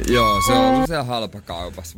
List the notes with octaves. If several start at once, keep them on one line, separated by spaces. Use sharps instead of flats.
C#6
C4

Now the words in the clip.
Joo, se on ollut se halpakaupassa.